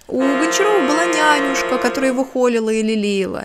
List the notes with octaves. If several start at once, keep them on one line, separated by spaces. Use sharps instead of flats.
F3 F#3 A#3 E4 F4